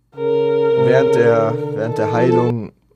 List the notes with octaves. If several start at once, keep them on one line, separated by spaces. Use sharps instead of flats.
C#3 A#4
C3
C#3
D3
D#3 A4
F3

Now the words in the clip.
während, der, während der Heilung